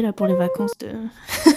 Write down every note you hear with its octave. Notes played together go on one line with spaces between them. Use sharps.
D#5
C5
A#4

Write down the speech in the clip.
là pour les vacances de...